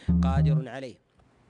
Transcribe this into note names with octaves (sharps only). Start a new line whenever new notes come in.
D#2 F3
D#3